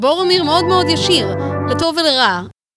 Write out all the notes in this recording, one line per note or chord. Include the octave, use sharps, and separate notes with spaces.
F#3 G5
A5
G1
A5
B3 B5
G2 A5
F#3 B4
A4
G1 G4
B3 E4
G2
C#4
F#3 D4
D4